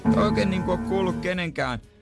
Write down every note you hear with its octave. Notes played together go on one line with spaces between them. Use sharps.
D#2 A2